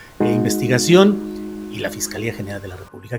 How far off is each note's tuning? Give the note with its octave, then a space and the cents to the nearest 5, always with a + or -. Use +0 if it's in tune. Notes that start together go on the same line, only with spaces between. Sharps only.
G#3 +0 D#4 +0 F#4 -35